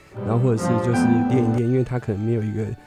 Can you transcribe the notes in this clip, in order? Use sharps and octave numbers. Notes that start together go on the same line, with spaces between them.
G#2 B2 G3
G2 F3
F2 A3 B3 G5
C2 A2 D3